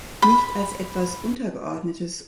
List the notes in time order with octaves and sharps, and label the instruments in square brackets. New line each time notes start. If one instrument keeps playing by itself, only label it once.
[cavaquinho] B5